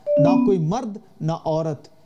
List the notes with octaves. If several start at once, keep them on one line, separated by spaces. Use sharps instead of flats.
D5
C#4
B3